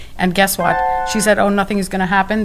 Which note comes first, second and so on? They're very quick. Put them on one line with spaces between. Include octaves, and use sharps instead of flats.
C5 F#5 A5